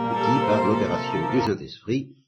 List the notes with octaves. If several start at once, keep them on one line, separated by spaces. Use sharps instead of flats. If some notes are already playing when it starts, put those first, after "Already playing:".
Already playing: A#2 G3 A#3
A4
C5
C3 F3 A#3 A4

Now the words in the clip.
qui, par l'opération du Saint-Esprit,